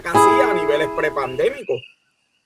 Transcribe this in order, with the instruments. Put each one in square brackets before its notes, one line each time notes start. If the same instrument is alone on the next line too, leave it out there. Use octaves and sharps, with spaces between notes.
[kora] E4 G#4